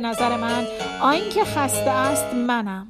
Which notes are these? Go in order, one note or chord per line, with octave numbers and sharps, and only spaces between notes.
E5
G#2 D5
A3 E5
F#2 F#5
A3
G#2
G#3
C#2 E5